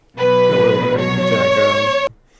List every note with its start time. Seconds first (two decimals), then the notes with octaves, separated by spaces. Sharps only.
0.19 B2 F#3 B4
0.99 C#5